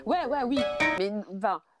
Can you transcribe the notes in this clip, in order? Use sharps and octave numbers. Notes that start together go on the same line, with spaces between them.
D5 E5 F#5 G#5
D#4 E4 A#6 C#7 D7